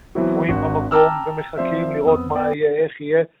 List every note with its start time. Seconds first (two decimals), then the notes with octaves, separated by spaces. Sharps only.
0.15 E3 F#3 B3 C4 E4 F#4
0.48 G#1 D4 F#4
0.91 G5 A5 A#5 D6 E6 F6
1.58 F3 C4 C5 D5 E5
2.04 F2 B3 D#6
2.35 B3 D5 G5